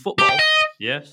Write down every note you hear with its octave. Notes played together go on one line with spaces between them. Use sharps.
G4
G5
D#5